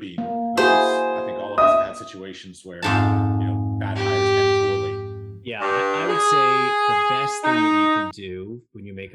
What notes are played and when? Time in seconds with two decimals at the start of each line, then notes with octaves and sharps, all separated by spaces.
0.18 A#3
0.57 E4 F#4 G#4 C5
1.58 D#5 E5 D#6
2.82 F2 G#2 A5
3.96 G4
5.60 G2
6.08 G#4
7.44 D#4